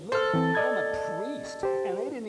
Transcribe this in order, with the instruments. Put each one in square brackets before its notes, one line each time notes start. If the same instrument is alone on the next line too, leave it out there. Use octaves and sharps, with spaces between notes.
[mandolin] A4 [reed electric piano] C5 F6
[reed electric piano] E3 C4
D5 D#5 G#6
G4 C5